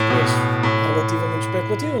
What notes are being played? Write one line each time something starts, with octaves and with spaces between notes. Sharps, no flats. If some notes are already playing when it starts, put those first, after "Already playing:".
Already playing: A2
B2
A2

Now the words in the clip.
preços relativamente especulativos,